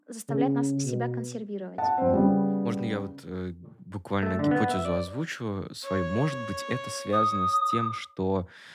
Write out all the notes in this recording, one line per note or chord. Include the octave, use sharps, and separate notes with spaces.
C#3
B2
F#5 A5
F2 C4
C#3 G3 B3
A3
D3
B3
E5
D5
C#5
D#6